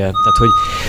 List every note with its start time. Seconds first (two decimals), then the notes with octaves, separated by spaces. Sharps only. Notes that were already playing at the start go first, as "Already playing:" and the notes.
0.15 D#6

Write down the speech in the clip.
Tehát, hogy